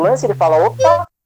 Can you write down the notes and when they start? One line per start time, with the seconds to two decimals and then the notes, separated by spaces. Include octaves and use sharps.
0.03 D3
0.29 C3
0.55 A#2
0.79 G2 C5
0.88 D5